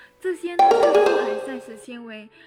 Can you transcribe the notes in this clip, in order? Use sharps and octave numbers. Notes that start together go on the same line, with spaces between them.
G5
A#4
D5
G#4
C5